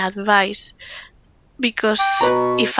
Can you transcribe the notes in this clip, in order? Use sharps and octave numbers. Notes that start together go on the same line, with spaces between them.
G5 D6
B2 B4 A#5 C#6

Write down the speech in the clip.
advice. Because if